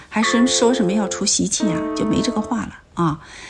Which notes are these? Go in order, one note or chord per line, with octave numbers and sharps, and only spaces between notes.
F2 C#6 A6 B6
A3 D#4